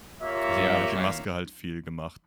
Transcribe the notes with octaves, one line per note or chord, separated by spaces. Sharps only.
A#3 F4 G4 C#5 E5 F5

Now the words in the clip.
Das Ja, hat mir halt die. Maske halt viel gemacht.